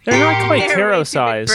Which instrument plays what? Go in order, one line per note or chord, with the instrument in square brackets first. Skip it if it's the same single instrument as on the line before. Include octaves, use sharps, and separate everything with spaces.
[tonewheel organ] A2 C6 [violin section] G4 [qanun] A#4 G5 [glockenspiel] C7 C#7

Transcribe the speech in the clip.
They're not quite They're tarot too big size.